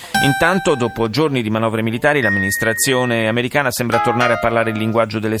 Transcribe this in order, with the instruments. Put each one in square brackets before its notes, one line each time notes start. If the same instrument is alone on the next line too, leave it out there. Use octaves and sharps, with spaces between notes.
[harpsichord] G5
[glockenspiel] A#6
[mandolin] E4 G#4
D#5 F5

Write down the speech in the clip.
Intanto, dopo giorni di manovre militari, l'amministrazione americana sembra tornare a parlare il linguaggio delle